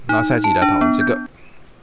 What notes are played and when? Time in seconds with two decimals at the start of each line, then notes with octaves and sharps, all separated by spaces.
0.09 D#4
0.44 A5
0.62 D4
0.81 B3
1.01 G6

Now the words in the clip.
然后下一期来讨论这个。